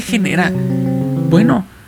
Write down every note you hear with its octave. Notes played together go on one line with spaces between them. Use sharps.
F#3
F#3
F#3
C3
C4
C4
C#3
E3
E3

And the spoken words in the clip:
genera. Bueno,